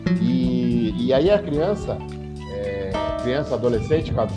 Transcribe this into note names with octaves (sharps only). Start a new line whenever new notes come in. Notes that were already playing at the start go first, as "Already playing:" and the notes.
F3 F#3
D#4 D5 E5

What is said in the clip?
E, e aí a criança, é, criança, adolescente,